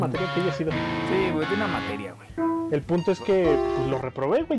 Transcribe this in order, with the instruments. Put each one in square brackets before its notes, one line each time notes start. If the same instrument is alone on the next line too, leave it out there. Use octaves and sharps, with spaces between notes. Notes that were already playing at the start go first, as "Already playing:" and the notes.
[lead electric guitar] C#5 F5
[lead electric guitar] E2 A2 [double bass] D#4
[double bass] C#4 [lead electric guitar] G#4 F#5
[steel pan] E4
[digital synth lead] A#5
[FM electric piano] B1 E5 C#6 [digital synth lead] F4 [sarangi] G4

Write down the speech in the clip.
materia que haya sido. Sí, güey, de una materia, güey. El punto es que, pues lo reprobé, güey.